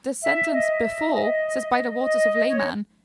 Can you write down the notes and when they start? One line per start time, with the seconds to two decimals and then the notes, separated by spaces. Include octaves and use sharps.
0.21 E5
0.52 D#5
0.83 E5
1.12 D#5
2.03 D#5
2.49 C#5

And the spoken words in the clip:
The sentence before says by the waters of Leman,